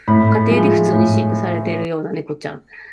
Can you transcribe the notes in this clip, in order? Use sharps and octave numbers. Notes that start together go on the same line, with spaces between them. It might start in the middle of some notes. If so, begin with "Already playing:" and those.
A2 B5
F3 G#3
A2